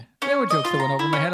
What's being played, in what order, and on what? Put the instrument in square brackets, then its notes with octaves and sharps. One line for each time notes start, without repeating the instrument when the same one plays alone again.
[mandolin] C#4
D#5
F4
A#5
E4
C#4